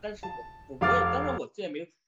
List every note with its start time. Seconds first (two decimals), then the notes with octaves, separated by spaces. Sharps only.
0.23 A5
0.81 F1 F5 D6 F6 A6